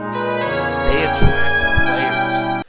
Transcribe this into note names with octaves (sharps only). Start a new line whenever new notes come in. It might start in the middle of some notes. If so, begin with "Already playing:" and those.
Already playing: A#2 G#3 D#4
B4
E2 C#3 E3 A#3 C#4 C#5
C#5
G5
G#5
B2 G3 C#4 E4
G5